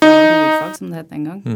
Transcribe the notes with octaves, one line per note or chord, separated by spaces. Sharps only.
D#4